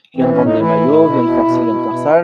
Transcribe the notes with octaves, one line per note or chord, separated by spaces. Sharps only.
E3 C4
C#4
A2
D#4
E3 E4
A2
B2
B2
B2
B2
B2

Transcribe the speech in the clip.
vienne vendre des maillots, vienne faire ci, vienne faire ça.